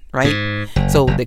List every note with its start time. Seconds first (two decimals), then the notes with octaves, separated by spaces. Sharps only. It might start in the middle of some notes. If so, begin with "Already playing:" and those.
0.24 G#2
0.76 F#1
1.07 F#1